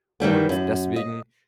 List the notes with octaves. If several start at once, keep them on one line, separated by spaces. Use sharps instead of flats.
D#3 E3 G3 B3
F#2
D#5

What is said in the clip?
Und deswegen